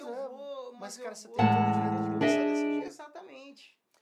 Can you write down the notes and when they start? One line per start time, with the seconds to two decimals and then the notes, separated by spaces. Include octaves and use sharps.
1.38 E2 A2 G#3 F#5 A5
2.21 D4 G#4 D#5 E5